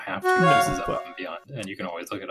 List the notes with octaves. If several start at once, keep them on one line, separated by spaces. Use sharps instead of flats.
F#4
C#5 F5